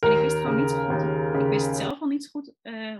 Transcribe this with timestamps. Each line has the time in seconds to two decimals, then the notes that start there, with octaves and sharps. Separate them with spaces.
0.03 D#2 A#4
0.46 C#3
0.90 D#2
1.34 C#3